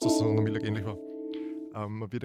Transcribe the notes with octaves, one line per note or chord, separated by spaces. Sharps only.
C#4 D#4 E4 A4